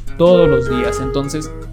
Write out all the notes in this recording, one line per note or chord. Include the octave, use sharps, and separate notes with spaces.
A#4
G#4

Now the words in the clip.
todos los días, entonces